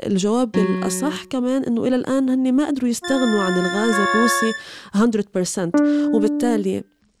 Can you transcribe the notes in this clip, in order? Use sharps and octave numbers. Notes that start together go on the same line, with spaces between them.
F#3
F4 A6
C#5
D4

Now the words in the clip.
الجواب الأصح كمان أنه إلى الآن هن ما قدروا يستغنوا عن الغاز الروسي 100% وبالتالي